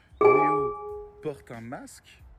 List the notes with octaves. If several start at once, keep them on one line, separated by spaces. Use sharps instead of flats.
G#4 G#5